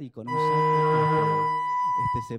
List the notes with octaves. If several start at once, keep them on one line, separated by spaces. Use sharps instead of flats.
D#3 B5